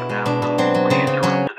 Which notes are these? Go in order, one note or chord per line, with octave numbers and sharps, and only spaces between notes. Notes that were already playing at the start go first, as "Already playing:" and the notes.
Already playing: B2 E4 F#4
G#3
B2 D4
B2
F#3 C4
F#3
C#3 C4
C#3
F#3 C#4